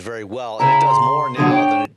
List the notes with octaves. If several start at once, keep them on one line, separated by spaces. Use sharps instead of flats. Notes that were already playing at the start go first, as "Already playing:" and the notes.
C#3 E4 A#5
C6
A#2 D3 F#3 G#4
D4 C#5 G5